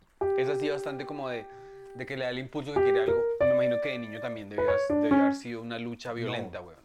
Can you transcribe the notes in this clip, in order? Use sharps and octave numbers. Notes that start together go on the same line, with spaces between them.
G4
G4
A#4
D5
B4
C#5
D4
C#4